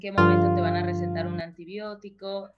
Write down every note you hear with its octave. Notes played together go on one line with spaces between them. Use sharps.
G2 D3 F3 F4